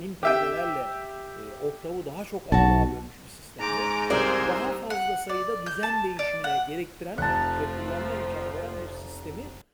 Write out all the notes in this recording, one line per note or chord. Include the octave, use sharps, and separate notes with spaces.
G4 E5 G5
B1 F#4 A5
G#2 A#5 D6
C2 C3 A#4 C5 D5 F6 G#6
F#5
D5
G6
A5
D5
F#5
F1 F3 A3 F#5 A5